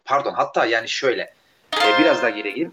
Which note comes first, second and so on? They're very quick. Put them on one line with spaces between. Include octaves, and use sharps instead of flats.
D#4 G#4 F4 C5